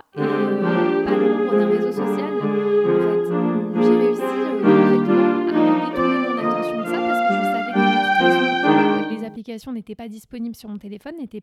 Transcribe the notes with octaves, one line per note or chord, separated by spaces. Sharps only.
D3 G#3 C4 G4
F3 A#3 D4 G4
G3 A#3 D4 G#4
F3 G#3 C4
D3 G3 A#3 D4 G#4
D3 G#3 D4
D3 F3 C4
F3 A#3 D4
F3 A#3 D4 G#4
G3 C4 G#4
D#3 G3 A#3 D4 G4
G3 A#3 D4 F4
F3 A#3 D4 D#4
F3 C4 D5
D3 F3 A#3 D#5
F3 A#3 D4 F5
G3 D4
G3 A#3 D4 G5
F3 C4
D#3 G#3 D4